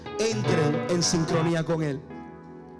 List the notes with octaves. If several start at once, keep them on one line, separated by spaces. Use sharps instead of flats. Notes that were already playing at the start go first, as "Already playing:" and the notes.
G#4
B2
A#2 D3
B3
F#2
C#3 F4